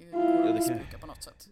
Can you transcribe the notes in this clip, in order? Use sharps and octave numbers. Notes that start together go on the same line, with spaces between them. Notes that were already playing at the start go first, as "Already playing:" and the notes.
E4 F4